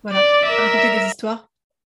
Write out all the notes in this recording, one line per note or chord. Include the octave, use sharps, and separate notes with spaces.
D5
A#4 E5